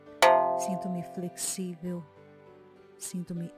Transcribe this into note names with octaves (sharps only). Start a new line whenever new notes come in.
C3 F3